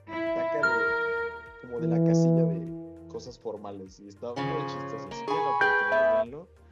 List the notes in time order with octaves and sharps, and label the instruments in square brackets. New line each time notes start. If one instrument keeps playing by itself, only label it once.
[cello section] E4
[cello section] A#4 [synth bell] F6
[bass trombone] E3
[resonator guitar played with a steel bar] C#3 F3 C#4
A#3
[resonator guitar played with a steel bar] G#4 G#5 [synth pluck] B5 C#6
[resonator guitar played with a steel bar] G#4 B4 G5 [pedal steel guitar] G6
[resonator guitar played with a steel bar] B3 [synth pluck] E5